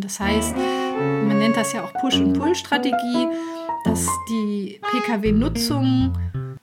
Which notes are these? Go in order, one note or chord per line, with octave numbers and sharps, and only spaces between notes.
D#2 E4
C4 F#4
C#3 A4
C#5
F#5
F#2
A5
B3
F5
E4
A#5
F2
C6
G#4
A1
A#3
A#2
F2
C3